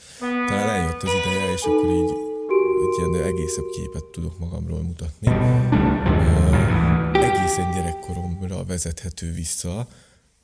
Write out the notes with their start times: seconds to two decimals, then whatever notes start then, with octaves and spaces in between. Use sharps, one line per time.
0.22 B3
1.06 B4
1.62 D#4 A4 G#5
2.49 F#4 G4 A#4 C6 D7
5.27 B2 G3
5.72 C#2 G3 A3 D4
6.06 D#2 G#2 C3 F3
6.52 D2 G2 A#2 G3
6.67 D2 E3
7.15 G4